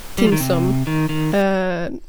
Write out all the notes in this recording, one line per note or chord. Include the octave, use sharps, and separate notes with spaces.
G3
F3
D#3
C3
D#3
D#3